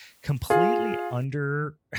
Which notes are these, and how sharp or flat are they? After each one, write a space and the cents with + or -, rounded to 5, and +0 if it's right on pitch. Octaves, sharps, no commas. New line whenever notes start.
F4 +15 G#4 +0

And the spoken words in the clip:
completely under,